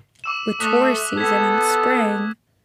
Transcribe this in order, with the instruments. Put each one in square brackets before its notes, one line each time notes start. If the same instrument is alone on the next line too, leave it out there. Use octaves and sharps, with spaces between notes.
[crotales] D6 E6 E7
[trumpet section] A3 [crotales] D#6 F#6 B6
[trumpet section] B3 A4 [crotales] G#6 B6